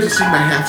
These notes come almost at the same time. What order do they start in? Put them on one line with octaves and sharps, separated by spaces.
A#6 G#6 F#6 G#5 B5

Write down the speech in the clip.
to see my half